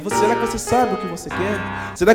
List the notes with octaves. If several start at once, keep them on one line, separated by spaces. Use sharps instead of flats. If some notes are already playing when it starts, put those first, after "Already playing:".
A#2 G4 A#4
G#4 A4 D#5
C2 G2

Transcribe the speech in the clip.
Você, será que você sabe o que você quer? Será